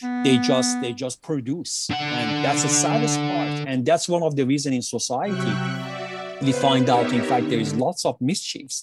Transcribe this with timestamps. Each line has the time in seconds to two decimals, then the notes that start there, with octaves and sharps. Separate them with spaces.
0.03 B3
1.91 D3 F#5
5.21 C3 F#3 E5 G5 C#6 F#6
5.75 F#4 D5 E5
6.39 C#3 B3 B4 C5
6.82 B3 D#4 G4 A#4 C#5 E5
7.36 D3